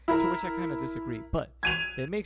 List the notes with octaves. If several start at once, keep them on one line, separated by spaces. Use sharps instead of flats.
E4 A#4
G#6 D#7 F7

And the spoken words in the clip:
To which I kind of disagree. But they make